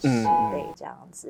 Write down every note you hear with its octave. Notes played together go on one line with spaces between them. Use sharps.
B4 E5 G#5 B5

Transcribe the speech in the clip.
十倍这样子。